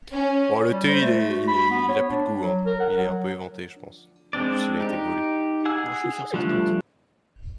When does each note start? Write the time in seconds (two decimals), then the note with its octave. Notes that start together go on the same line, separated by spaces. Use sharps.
0.12 C#4
0.71 G3
0.88 C5
1.01 A3
1.29 F#4
1.47 B5
1.70 B3
1.88 C#5
2.06 D4
2.37 F#3
2.66 A#4
2.79 F#5
2.96 F#3
4.33 G#3 C4 D4 D5
4.81 D#4 G4
5.65 G#4 F#5 G#5 E6
6.34 F3 G3 A3 D4